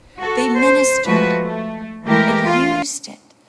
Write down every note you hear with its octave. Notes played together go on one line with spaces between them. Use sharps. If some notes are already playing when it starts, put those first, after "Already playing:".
F#4 A4
C5
F3 G#3 A3 F#4 B4
A3
E3 G#3 A3 E4 G4 A#4
F4